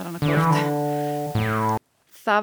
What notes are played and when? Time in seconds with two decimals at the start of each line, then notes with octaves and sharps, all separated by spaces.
0.22 D3
0.36 E3
0.50 D3
1.35 A2